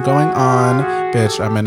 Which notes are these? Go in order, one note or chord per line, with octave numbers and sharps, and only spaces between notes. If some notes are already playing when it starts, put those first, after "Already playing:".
Already playing: F#4 G#4
F4 G4
F#4 G#4
G4 A4